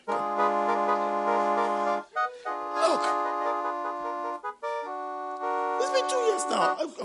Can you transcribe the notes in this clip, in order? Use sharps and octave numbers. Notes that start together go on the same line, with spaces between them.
G#3 D4 F4 G#4 A#4
G#4 B4
A#4 D5
G#4 B4
A#4
A#4 D5
D5 F5
D#5 F#5
D4 F4 G#4 D#5 F#5
F5 G#5
D#5 F#5
B4 D#5
D#5
A#4 D5
G#4 B4
G#4 B4
A#4
A#4
G#4 B4
A#4 D5
D4 F#4
A#4
D#5 F#5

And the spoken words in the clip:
Come. Look. It's been two years now. I,